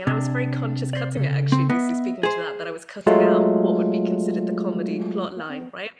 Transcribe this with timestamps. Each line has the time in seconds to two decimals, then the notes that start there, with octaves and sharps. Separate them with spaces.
0.07 C3 D4
0.93 C5 D5
1.15 C#3 A4
1.52 C4
1.70 B3 D#5 E5
2.23 G#4 C5
3.06 F#3 G#3 A3 F4